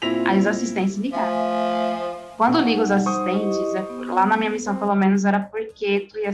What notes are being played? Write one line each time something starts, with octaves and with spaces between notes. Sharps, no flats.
A#2 C4 E4 A#6 B6 F7
F3 A3 E5 G#5
B1 B2 D#4 F#5
C5 C#6 D#6
E4 G4 D#5
B3
C4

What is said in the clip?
aí os assistentes ligaram. Quando liga os assistentes, é, lá na minha missão, pelo menos, era porque tu ia